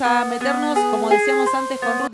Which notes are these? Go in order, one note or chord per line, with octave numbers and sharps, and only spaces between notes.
B3
B3
G#4
G#4
C5
B3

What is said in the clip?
a meternos, como decíamos antes con Ruth,